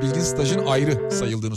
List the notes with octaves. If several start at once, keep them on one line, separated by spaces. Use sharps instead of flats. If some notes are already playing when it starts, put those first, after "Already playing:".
Already playing: C3
B3
G3
A3
A3
G3